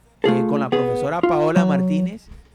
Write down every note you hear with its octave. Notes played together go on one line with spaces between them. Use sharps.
A3 F4 G#4 A4
B3 G#4
F4
F#3